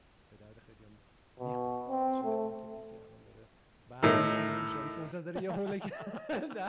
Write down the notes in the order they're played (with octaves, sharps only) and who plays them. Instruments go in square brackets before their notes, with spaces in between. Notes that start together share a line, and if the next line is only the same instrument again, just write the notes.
[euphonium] B2
C4
A3
[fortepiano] A2 D#3